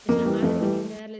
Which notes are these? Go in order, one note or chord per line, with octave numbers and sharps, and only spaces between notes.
F2 A#3
E3 G3
F2 A3
E3 G3